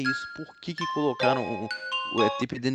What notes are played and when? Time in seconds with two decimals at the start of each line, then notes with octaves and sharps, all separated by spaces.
0.05 F6 G#6
0.78 C6 A6
1.20 C5 D#5 G#5
1.71 F#6
1.92 C6 F7
2.18 C#5 G#5 C#6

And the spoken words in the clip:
isso. Por que, que colocaram o, o ET perdendo